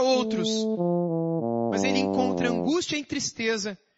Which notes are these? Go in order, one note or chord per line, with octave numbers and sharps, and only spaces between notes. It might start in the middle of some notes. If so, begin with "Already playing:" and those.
A3
F3
E3
A#2
G2
F2